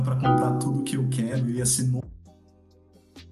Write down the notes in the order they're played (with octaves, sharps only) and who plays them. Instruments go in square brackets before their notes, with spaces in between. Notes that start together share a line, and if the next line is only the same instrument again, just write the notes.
[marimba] B3 D#4 F4 F#4 B4 G5